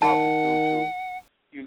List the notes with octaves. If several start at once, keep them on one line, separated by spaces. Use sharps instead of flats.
D#3 F#5 A5